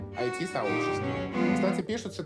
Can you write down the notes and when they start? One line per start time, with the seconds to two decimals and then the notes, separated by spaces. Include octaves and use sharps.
0.15 F#4
0.65 A#2 D3 D#4 G4
0.97 B2 F#3 C#4
1.32 F3 G3 G#3 B3 C#4 F4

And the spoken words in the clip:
IT-сообщество. Кстати, пишутся